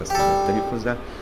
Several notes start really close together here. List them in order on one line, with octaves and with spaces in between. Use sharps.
G4 A4 G3